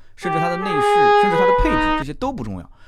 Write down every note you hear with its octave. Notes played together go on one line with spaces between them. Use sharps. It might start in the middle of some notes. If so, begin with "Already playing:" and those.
G4
G#4
B4
D#4